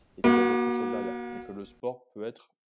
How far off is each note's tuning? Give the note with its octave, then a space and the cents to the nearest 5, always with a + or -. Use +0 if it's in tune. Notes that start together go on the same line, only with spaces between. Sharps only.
A#3 +40 F#4 +0